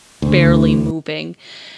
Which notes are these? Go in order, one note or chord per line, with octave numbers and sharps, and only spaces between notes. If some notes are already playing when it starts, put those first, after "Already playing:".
D2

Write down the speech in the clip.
barely moving.